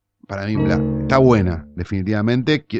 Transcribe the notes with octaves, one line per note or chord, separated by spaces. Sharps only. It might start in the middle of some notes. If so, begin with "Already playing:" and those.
D2 C#3 D#4 A#4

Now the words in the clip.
para mí bla, está buena, definitivamente.